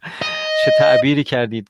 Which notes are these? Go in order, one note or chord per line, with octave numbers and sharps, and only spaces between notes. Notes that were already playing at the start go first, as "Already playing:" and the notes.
D#5